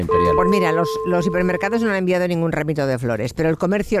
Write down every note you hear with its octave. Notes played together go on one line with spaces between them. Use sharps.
A4 C6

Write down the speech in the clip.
imperial. Pues mira, los, los hipermercados no han enviado ningún ramito de flores, pero el comercio